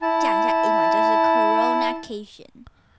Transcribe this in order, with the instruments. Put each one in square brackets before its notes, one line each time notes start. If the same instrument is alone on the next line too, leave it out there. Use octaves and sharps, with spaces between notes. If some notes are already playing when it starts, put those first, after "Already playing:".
[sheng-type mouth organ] E4 A5